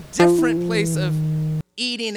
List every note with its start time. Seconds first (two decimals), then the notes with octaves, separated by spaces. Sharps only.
0.20 F3
0.38 E3
0.57 F3
0.76 E3
0.94 D#3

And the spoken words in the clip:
different place of eating